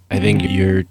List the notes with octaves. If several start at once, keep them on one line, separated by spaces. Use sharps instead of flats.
C4
D3
C4